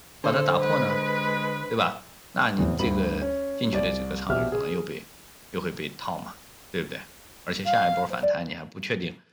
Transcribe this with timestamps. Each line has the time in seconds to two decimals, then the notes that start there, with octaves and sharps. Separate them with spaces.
0.24 D3 A4 C5
0.60 G#3 B4
2.58 E2 A2 C3
2.79 D2 G2 B5 F#7
3.22 C#4
3.72 C2 D5
4.29 A#1 B2 G4 E5 F6
4.52 G#4
7.65 F5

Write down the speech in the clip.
把它打破呢，对吧？那你这个进去的这个仓位可能又被又会被套嘛，对不对？而且下一波反弹你还不确定